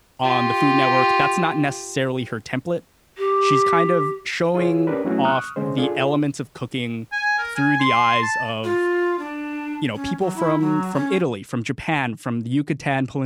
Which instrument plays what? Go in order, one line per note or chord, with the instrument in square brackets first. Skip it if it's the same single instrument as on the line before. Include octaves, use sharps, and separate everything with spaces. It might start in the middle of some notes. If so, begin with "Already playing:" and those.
[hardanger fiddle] F4 G4
[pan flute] G4
[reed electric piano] E4 F4 G#4 C#5
C#4 D4 G4 A#4 B4
F#3 A3 B3 C#4 E4 F#4
C#6 D#6 F6 F#6
D3 G#3 C#4 C5
D4 F4 G#4 A4
[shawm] G#5
A#4
G#5
C6
A5
[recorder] F4
D4
C#4
F#3
E4
F#3
C#4